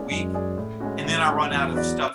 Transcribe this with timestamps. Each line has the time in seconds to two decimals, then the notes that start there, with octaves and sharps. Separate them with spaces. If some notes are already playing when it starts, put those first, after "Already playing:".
Already playing: G#3 C#4 G#4 D5
0.11 F#2 G#3
0.34 C#4 G#4 D5
0.58 A2
0.80 G#3 C#4 F#4
1.04 A2
1.28 G#3 C#4 F#4
1.51 E2 F#3
1.74 B3 F#4 B4 D5